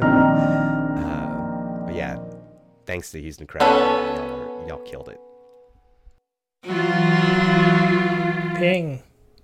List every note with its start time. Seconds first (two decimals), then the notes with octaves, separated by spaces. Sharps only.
0.02 A#1 D#3 C4 D4 A#5 F6
3.60 B3 C#4 A4 B4
6.66 E3 F#3 F4